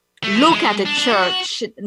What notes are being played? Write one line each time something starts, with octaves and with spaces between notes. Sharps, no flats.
A3
F3
G#3
D4
D4
F#4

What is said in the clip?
look at a church